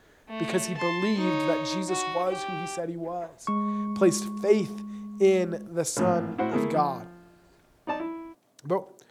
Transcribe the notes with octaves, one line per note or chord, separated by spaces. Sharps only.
A3
A5 C6
D#4 C#5
F#4
G4
G#3 C#6
G#1 A2 F3
A2 E4 F#4 C5 F#5
A3 A#3 E4 G#4 A#4
F3
D#4 D5 A5
E4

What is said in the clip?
because he believed that Jesus was who he said he was, placed faith in the Son of God. But